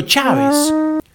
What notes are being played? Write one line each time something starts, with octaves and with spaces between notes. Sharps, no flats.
C4
C#4
D4
D#4